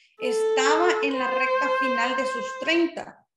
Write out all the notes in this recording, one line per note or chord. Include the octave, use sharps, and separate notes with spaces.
A4
C5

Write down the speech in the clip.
Estaba en la recta final de sus 30.